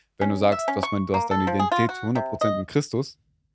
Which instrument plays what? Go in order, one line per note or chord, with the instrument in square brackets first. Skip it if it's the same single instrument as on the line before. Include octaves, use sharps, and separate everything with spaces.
[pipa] C#4
E5
C#4
C#6
A#3
A4
F3
G#4
F4
F#4
C3
D#5